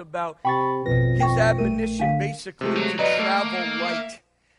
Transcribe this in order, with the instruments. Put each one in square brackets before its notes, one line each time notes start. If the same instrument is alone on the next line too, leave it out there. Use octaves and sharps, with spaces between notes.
[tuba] C3 [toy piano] G5 [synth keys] B5 C#6 A6
[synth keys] A1 B2 A#6 [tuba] F2 [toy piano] B4
[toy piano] G5 C#6
[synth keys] A#1 A3 D#7 [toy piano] A#4
[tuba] D3 [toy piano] D4 F5
[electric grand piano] C3 G#3 A3
[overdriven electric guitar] F#3
[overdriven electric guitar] F#3 F4 [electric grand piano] B4 D5 A#5 [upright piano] D#5
[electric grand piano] A3 A4 [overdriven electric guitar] A#3
[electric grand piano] E5